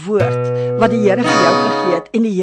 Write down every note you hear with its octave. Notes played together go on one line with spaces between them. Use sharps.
B2
C#3 B3 D#4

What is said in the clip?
woord wat die Here vir jou gegee het en die